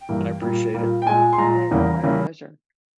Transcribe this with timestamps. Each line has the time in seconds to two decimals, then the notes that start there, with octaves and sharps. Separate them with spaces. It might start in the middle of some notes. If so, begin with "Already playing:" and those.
Already playing: G5
0.09 G2 E3 A#3
0.41 A#2 G3 A#3
0.74 A#2 G3 A#3
1.02 G5
1.06 A#2 G#3 G#5
1.33 C6
1.38 A#2 G#3 A#5
1.71 E2 C#3 E3 G3 A#3
2.03 C#3 E3 G3 A#3